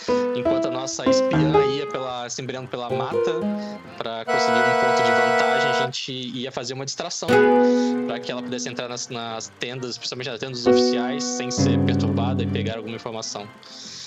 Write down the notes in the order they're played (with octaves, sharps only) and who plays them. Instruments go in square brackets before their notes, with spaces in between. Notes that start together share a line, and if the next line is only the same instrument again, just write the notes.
[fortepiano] B3
E4
C4
D#2
G#4
[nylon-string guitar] C3 G4 G5
F4 A#4 B4
G#3
[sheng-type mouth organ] A#3 B4 E5 F#5 B5 F#6
[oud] B3 F#4 G#4
[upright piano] B3 F#4
[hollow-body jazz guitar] G2 C#3 C4